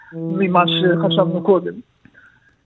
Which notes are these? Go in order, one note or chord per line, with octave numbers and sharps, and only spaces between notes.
E3
E3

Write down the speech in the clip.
ממה שחשבנו קודם.